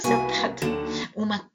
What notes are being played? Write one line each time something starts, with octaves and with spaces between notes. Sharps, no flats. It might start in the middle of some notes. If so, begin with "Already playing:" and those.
C2 A#3 B3 F#4 G#5
D#2 D3 F#3 E7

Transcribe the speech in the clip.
sentada uma